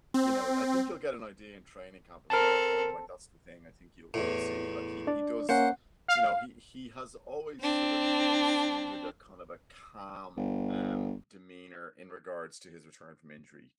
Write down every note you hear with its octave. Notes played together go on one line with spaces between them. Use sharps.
C4
C4 A4 A#4 A5
E2 A2
D4 D5
A#3 C#4 C5 F#5
F5
C4 D4
G1